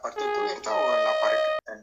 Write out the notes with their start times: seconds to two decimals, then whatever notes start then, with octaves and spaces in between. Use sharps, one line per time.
0.17 G#4
0.71 D#5